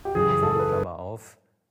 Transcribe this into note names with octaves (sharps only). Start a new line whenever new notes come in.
G4
F#2 C#3 E3 G#4
A4
B4